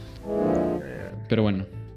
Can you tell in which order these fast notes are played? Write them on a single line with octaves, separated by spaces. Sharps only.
E3 G#3 A#2 D3 F3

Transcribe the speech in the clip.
Eh, Pero bueno.